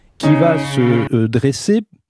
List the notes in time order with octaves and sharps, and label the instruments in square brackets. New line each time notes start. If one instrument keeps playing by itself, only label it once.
[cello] C#3 [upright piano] C#4 D#4